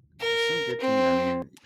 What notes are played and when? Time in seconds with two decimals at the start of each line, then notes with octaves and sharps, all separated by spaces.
0.20 A#4
0.81 C4